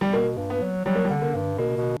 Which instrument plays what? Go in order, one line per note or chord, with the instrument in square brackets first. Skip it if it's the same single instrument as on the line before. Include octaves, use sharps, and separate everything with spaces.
[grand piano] G3
[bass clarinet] B2 [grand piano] A#3
[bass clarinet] G2
[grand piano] B3
[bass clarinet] F#3
[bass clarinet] F#3 [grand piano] G3
[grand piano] A#3
G3
[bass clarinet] D3
[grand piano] A#3
[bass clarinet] G2
[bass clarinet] B2 [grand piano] A#3
[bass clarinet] B2